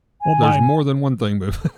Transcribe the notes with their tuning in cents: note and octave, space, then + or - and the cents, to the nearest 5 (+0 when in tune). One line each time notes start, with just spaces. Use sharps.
G#5 +0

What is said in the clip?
Well, There's my more than one thing moving.